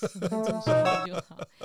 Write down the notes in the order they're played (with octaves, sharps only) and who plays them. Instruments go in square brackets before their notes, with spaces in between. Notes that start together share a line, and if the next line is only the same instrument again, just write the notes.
[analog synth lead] A3
[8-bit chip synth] B2 [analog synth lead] D#4
[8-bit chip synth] C#5 F#5 C#6 [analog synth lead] E6